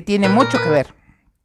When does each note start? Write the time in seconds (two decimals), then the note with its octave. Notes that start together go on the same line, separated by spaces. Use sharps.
0.24 A#2 B4
0.40 A#4
0.54 B4